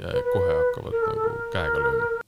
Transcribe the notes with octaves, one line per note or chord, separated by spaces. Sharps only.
B4
B4
A#4
A4
A4
A#4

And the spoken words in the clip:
ja kohe hakkavad nagu käega lööma